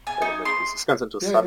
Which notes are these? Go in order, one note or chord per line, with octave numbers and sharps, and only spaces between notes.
G#5
D#4
C6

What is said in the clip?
wenn du möchtest. Das ist ganz interessant.